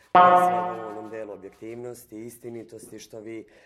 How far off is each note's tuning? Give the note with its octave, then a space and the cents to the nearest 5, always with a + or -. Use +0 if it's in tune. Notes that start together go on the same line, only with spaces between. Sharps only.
F3 +45